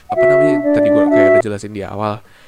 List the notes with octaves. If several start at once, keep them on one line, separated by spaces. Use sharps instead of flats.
F#5
F#4 E5
D4
D4 D5
D4
F#5
F#4 E5